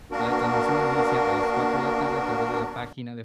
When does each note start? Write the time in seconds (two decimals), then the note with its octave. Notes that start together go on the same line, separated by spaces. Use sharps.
0.11 A#3 B3 D4 F#4 A#4